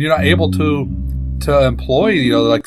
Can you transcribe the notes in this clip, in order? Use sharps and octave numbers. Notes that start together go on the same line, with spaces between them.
F#2
C2
C4
D4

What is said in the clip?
you're not able to to employ you know like